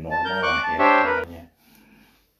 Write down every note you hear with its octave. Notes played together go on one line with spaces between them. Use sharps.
A5
A#4 G6
C#6 D6 F#6
A5
D4 G4 C5 C#5 E5
A#4 B4